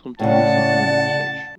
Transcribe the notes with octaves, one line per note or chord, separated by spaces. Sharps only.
A2 C#3 D5 F#5 A5